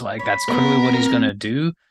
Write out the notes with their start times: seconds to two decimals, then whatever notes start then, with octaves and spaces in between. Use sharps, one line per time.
0.19 C#5 B5
0.49 C3 B3 A#4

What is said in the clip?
Like that's clearly what he's going to do.